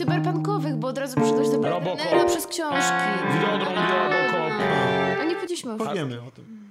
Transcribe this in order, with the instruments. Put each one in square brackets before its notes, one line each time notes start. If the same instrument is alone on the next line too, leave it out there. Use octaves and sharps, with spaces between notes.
[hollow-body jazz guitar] D#3
D3 A#3 A4
D#5 F5
F4 G4 A#4 D5 D#5
[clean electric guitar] F3 C#4 [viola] F#5
[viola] D3 G3
[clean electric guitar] G#3 A3 [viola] F#4
[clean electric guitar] A4
[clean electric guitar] F#2 C#3 [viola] G4 A4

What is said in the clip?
Cyberpunkowych, bo od razu przyszedłeś do Blade Robocop. Runnera przez książki. Widodron, Ale Widobocop. trudno. A, Ale nie powiedzieliśmy o powiemy o tym.